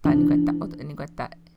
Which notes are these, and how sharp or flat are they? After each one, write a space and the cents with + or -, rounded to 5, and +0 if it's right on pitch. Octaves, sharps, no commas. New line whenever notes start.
E3 +25 D4 +0